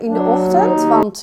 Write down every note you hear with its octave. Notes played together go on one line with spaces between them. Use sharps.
F#3 D4
D#2
D#4
D#2